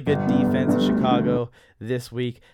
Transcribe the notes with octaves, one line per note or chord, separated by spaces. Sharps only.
G1
G2 D3 B3
G1
G2 D3 B3
D2
D3 A3